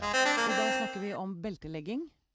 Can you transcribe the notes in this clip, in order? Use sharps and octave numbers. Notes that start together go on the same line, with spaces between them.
G#3
C4
D4
A#3
C4